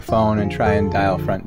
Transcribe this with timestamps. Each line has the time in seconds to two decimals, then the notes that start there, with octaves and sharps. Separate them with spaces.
0.09 F2 F4
0.37 D3 F3 G#4
0.66 F2 A4
0.95 D3 F3